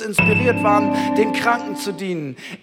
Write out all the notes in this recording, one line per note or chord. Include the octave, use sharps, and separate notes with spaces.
G#2 F3 C4 D4 E7